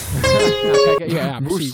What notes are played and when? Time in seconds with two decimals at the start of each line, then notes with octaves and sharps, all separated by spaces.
0.24 C5
0.39 G#4
0.74 C#5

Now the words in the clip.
nou, kijk, ja, ja Moest precies.